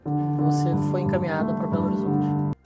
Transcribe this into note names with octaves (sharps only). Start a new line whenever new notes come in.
D3
D3
G2
G2
A3
G2
D3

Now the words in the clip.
você foi encaminhada para Belo Horizonte?